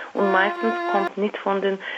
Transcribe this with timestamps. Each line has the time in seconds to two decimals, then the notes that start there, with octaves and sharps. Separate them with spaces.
0.18 F4
0.60 F4